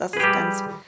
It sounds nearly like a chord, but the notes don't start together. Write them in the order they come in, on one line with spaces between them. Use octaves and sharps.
G#4 B4 G4 G3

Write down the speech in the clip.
Das ist ganz